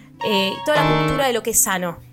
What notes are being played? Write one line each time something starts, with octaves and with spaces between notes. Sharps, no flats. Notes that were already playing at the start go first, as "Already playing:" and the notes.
C#5 A#5
D#3 G#3 A3 D4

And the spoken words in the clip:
eh, toda la cultura de lo que es sano.